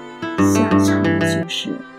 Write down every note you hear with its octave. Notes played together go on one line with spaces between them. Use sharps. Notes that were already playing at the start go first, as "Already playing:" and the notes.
E4
G2
A3
G2
E4
E3
E3